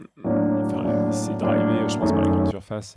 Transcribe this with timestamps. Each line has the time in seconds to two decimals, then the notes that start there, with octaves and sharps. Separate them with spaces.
0.24 A2 F#3 A#3 D4
0.83 A2 F#3 A#3 D4
1.42 A2 F#3 A#3 D4
2.02 F#2 D#3 A3